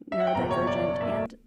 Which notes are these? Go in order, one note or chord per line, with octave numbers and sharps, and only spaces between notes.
E5
F#5
G5
F#1 E2 B2 A#3 A#5
C#5
D5
B2 A#3 E5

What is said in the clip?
neurodivergent and